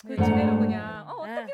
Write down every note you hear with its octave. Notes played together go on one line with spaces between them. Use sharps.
G#2 A3 D4 F#5 A#5